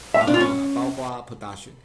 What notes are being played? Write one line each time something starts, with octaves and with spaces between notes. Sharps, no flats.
E5
F5
D4
F4
C#4